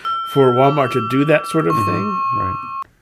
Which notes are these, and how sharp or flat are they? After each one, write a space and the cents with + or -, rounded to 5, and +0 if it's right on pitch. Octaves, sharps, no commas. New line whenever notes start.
E6 +35
D6 -30
C#6 -40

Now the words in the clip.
for Walmart to do that sort of mm-hmm. thing right,